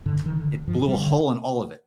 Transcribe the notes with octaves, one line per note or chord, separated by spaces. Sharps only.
G2 D3
D#3
D3
G2 F3
G3
D3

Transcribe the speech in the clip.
It blew a hole in all of it.